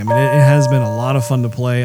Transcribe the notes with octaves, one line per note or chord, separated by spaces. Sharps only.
D5 A#5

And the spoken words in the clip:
I mean, it, it has been a lot of fun to play.